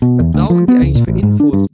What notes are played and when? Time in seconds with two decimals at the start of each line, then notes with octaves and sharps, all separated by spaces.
0.02 B2
0.20 E2
0.34 D2
0.50 F3
0.68 B3
0.82 C#2
0.95 A#2
1.08 A1
1.23 G#2
1.40 D4
1.53 G2